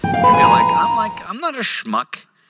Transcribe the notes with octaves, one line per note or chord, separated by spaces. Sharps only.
G5
F5
B4
G#5
A#5